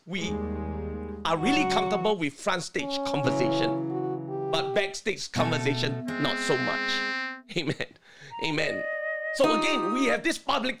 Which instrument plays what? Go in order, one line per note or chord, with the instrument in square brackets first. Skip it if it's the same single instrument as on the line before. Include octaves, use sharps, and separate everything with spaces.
[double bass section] D#2 G3 G#3
[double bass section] C#2 F#3 [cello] F#4
[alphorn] C#4
[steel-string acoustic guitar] C#3 E3 F#3
[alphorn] F#4
G4
[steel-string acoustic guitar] B2 A3 A4
[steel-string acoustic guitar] G#3 [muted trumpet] C4
[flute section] A#5
D5 D#5
[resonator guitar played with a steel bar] D#4 [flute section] F4 G4 D#6